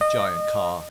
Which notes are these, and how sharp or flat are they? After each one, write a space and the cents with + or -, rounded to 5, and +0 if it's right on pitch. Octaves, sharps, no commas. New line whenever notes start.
D#5 -25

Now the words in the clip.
giant car